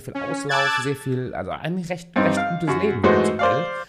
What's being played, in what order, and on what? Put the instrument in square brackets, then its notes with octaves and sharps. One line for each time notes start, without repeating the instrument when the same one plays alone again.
[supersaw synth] C#4
A5 D6 E6 F#6 G#6 A6
[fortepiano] G2 C4 D#4
F5
F#2 F#4
G#2 E3 G#3 A3 F#4 C5
C5 D5 F5